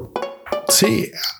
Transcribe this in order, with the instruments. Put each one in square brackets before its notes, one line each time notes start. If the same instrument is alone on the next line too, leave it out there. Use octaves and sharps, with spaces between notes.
[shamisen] B4
C#5
D5
C#5
C#5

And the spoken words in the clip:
Sí,